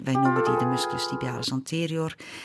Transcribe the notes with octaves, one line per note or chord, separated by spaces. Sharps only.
G4
F4
A4
G#4
B4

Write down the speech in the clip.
Wij noemen die de musculus tibialis anterior.